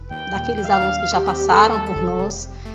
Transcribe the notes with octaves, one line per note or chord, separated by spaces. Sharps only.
G5
F5
G4
A4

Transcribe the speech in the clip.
daqueles alunos que já passaram por nós,